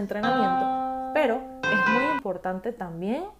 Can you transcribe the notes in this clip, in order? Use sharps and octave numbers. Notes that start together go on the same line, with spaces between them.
C4
C5
B4